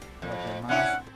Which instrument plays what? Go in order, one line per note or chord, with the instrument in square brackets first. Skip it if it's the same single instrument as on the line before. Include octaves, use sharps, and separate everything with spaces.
[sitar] F2
[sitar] C#4 D4 E4 [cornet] F#5